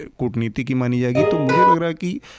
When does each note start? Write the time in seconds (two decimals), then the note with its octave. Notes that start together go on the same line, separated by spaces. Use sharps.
1.15 G#4 A#4 D#5
1.49 B4